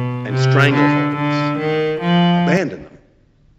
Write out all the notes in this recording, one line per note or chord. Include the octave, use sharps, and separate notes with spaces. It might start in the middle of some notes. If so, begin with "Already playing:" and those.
Already playing: B2
C3
D3
D3
D#3
F3